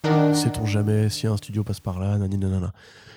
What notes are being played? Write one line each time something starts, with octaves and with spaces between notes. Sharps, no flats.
D#3 D4 A#4 F#5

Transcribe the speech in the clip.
sait-on jamais si un studio passe par là, nanana.